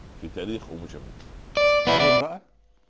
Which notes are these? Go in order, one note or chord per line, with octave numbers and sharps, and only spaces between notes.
D5
B3 E4
D5